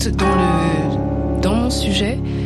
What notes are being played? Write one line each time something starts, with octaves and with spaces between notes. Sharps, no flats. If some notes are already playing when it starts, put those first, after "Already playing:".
A2 E3 F3 G3 D4 F#4 G#5 D#6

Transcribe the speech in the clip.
dans le dans mon sujet,